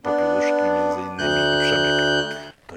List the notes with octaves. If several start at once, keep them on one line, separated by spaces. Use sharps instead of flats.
B3 D4
D2 F#6 G6